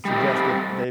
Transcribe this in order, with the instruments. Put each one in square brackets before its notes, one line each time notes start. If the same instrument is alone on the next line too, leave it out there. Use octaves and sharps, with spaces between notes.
[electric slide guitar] G3
D#4
A3
C#4
C4